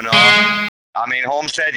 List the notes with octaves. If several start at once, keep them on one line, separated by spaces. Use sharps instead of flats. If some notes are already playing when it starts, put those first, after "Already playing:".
G#3